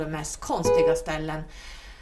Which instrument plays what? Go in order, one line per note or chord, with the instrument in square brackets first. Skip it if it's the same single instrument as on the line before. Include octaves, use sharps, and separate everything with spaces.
[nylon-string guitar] G#4 B4